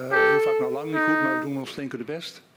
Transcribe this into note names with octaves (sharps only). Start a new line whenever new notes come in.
G4 A4
D#4